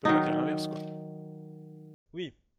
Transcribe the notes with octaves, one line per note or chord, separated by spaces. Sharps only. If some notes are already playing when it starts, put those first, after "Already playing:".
D#3 F#3 D#4